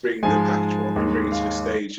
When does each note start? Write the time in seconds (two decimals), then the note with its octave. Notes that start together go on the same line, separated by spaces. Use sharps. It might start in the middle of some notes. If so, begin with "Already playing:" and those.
0.23 G#2 F3 G#3 G#5
0.96 D#2 D#3 G#3
1.32 F5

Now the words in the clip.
bring the package what I've been bringing to the stage.